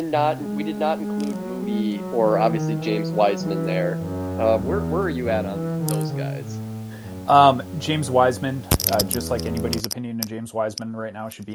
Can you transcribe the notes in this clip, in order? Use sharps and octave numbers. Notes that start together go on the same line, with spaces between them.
C3
G#3
G#3
F#3
G#3
F#3
E3
D#3
E3
F#3
E3
F#2
E2
F#2
E3
D#3
C#3
A2
F#2
F#2
F#2
F#2
E2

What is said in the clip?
did. not we did not include Moody or obviously James Wiseman there. Uh, where where are you at on those guys? Um, James Wiseman, uh, just like anybody's opinion of James Wiseman right now, should be